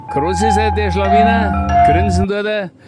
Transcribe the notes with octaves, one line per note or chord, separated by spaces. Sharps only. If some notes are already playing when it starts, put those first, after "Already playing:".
Already playing: A5
E2
E2
E2 G5
E2
E2
E2
G3 F5
E2
D2
C3
F2 F5
F2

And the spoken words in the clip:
Groß ist er, der Schlawiner. Grinsen tut er.